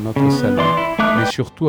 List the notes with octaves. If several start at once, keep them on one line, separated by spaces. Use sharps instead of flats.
C#3
B3
E3 D5 C6
E4
A3 D#4 E5 D6 F#6
B4 D5 G5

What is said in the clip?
notre salon, mais surtout